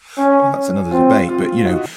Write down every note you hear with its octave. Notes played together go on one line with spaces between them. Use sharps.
C#4
C4 F4
F4
D#4 F#4